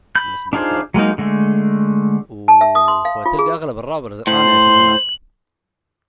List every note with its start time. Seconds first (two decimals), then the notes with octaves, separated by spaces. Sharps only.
0.15 B5 G6
0.53 D4 D#4 F4 G#4 C5
0.94 F#3 G#3 A#3 D#4
1.18 D3 G#3 A3
2.48 A5
2.61 E5
2.75 D#6
2.88 C6
3.05 F5
3.26 F4
3.39 G#4
4.27 A2 C5 C6 F#7